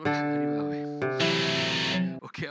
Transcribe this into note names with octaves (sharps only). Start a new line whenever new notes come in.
D3 A4
C3
E3 F#3 A3